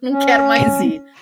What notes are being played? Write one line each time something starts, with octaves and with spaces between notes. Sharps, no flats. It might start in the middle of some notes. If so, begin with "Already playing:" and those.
C#4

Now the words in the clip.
não quero mais ir.